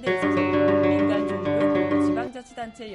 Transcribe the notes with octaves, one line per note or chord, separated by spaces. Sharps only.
F#3
G2
F#3
D3
G2
F#3
G2
G2
G2
D3
G2
F#3
G2